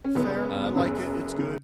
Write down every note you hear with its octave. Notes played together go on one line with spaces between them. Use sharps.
C#4
F#1 F#2 C#3 B3
F#1 F#2 C#3
C#3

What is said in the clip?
fair. I like it. It's good.